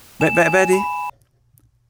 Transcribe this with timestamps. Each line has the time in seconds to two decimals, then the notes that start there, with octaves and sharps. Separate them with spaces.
0.21 G#5 E7
0.47 G#5
0.73 B5